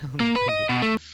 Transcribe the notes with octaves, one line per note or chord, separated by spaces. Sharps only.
A#3
B4
D#5
B2
A3